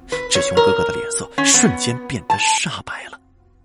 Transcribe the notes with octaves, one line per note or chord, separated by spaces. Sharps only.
B4
C#5
A#4
C#4
B3
A5